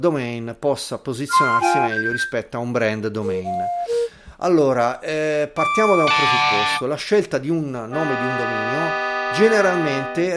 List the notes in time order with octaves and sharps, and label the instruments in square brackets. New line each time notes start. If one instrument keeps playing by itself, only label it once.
[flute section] C6 F6
F4 G5 G#5
G6
[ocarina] A#4
F5
A#4
[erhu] D6
[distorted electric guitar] F#5 A5
[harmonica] B3 G4 D#5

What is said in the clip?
domain possa posizionarsi meglio rispetto a un brand domain. Allora, eh, partiamo da un presupposto. La scelta di un nome di un dominio generalmente